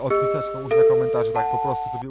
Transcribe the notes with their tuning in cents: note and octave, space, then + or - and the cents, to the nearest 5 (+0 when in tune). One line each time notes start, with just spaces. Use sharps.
G4 +45 D#5 +0 E6 +10
A4 +25 F5 -40
F#5 +0 A5 +0